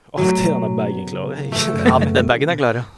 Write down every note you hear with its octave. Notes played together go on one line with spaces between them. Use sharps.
F#3 A3
B2
C#4
B3
C#3
C#3
E3 A3
F#2
B3